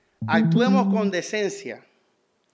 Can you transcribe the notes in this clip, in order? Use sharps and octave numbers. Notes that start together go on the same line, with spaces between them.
A2
A3
E3
A#3
G3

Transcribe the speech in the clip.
actuemos con decencia,